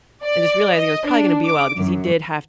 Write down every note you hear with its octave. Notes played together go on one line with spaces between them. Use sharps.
D5
D#5
D4
D6
F#2